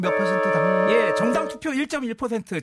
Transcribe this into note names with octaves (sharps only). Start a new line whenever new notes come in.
D#4 A4 C#5 D5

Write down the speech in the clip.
몇 퍼센트 당 예, 정당 투표 1.1%